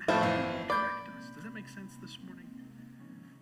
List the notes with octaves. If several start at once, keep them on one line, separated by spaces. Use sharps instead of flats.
A2 F3 A3 E4 F4 C5
G1 F2 E3
D5 B5 G6